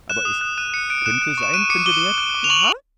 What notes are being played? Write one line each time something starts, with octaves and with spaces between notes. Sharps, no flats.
F#6 E7
D#6
F#6
F#6 D#7
F#6 C#7
F#6 D7
F#6 E7
F#6
C#6
E7
F#6 D#7
D6 C#7
D6 G7
D6
F#6
D6
F7
C#6 F#7